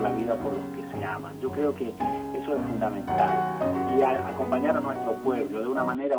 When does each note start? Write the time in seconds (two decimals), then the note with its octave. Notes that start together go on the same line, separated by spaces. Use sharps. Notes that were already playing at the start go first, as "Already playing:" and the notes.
Already playing: C#2 B2 G#3 F#4
0.40 D#2 C#3 F#3
0.92 G#1 G#2 D#3 G#3 G#4
1.46 F#1 F#2 F#3
2.00 C#2 C#3 G#3 G#4 G#5
2.53 C#2 B2 G#3
3.07 D#2 D#3 F#3 F#5
3.18 G#5
3.27 F#4 F#5
3.61 F#1 F#2 C#3 F#3 D#4 D#5
3.75 F#4
3.88 F#4
4.02 F#4
4.14 F#1 F#2 F#3 F#4
4.28 G#4
4.42 B3 B4
4.55 B3 B4
4.68 B1 B2 G#3 D#4 D#5
4.95 F#4 F#5
5.22 F#2 C#3 G#3
5.75 D#3 F#3 D#4 D#5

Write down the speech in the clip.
la vida por los que se aman. Yo creo que eso es fundamental. Y acompañar a nuestro pueblo de una manera